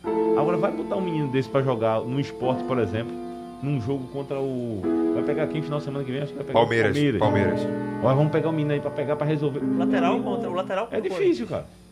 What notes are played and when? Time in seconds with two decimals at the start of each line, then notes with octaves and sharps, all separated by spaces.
0.04 F3 A3 E4 A4
2.43 F3 B3 F4
4.83 E3 B3 E4 G#4
7.21 B2 G#3 D4 A4
9.61 C3 G#3 C4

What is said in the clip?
Agora vai botar um menino desse pra jogar no esporte, por exemplo, num jogo contra o. Vai pegar quem final de semana que vem? Acho que vai pegar Palmeiras. o Palmeiras. Palmeiras. Olha, vamos pegar o menino aí pra pegar pra resolver. O lateral amigo, contra o lateral contra É difícil, cara.